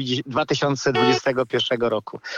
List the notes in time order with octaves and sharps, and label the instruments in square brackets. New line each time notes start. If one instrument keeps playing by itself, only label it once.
[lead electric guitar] F#4 [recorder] A4